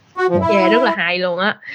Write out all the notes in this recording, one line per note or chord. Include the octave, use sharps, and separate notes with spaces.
F#4
F3
E4